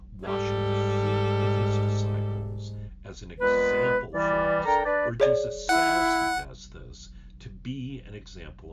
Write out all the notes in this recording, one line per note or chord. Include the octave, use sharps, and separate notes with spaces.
G#2 G3 A4
A#2 G#3 B3 B4
E3 G3 D5
D4 A4 A#4 G5 A#5
D4 B4 D5
G#4 C#5 D5
E4 F#5